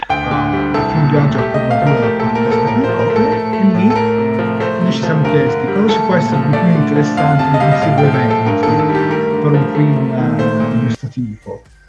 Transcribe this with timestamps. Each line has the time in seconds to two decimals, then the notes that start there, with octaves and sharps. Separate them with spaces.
0.10 D2 G5
0.31 D3
0.53 G3
0.74 C2 A4
0.95 A#2
1.17 A3
1.38 A3 G4
1.54 D#5
1.60 C3
1.71 F5
1.82 F3 A#4
2.02 A3 G4
2.20 A#2 A4
2.35 A#4
2.46 F3
2.52 A4
2.67 A2 A#4
2.84 C5
2.89 F3
2.99 A#4
3.10 A3
3.16 A4
3.32 A3
3.53 A3
3.74 A2
3.90 A4
3.95 A3 A#4
4.18 C3
4.39 F3
4.60 A3 C5
4.82 C3
5.03 F3
5.25 G2 A#4
5.46 D3
5.68 G3
5.89 A3 A4
6.11 A#2
6.32 F3
6.53 A3 D5
6.75 D3
6.96 F3
7.17 F2 F5
7.39 C3 A5
7.54 D#5
7.60 G3 F5
7.71 D#5
7.82 A2 F5
7.98 G5
8.03 F3
8.14 A4
8.25 A3
8.31 A4
8.46 G2 A#4
8.63 D#3 A4
8.79 A4
8.89 G3
8.95 G4
9.11 A3 A#4
9.32 D3
9.54 F3
9.75 A3
9.96 C3
10.18 D#3
10.39 A3 C5
10.60 A#2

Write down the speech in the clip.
al primo viaggio a curvatura da parte di Stephen Cochrane e lì eh, noi ci siamo chiesti cosa ci può essere di più interessante di questi due eventi per un film uh, di questo tipo.